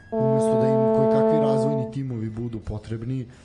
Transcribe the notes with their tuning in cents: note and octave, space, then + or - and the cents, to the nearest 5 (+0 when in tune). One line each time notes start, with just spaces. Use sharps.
A3 +10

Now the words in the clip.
umesto da im koje kakvi razvojni timovi budu potrebni,